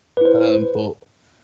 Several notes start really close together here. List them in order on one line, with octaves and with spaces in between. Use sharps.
B4 E4 C5